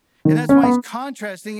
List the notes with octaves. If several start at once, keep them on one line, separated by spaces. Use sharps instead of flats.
D#3
C#4
B3